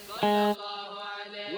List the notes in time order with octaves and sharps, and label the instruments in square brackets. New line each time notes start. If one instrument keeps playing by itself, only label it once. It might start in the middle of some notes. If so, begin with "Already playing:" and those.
[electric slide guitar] G#3